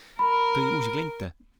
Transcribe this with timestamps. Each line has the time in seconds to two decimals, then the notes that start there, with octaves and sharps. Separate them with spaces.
0.19 A#4 B5